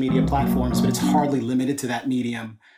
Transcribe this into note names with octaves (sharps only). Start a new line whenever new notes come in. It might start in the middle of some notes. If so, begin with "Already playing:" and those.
E3 G#3 C4
C2
B2 F#3 A#3
C2
B2 F#3 A#3
B2
F#3 B3 D4